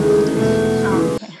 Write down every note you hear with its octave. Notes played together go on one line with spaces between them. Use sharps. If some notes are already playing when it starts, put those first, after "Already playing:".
Already playing: D#2 C#3 E3 G#3 A3 D#4
E2 B2 A3
C#3 E3 G#3